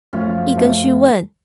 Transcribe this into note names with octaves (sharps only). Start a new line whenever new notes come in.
F#2 F3 A3 C#4 F4
F#2 F3 A3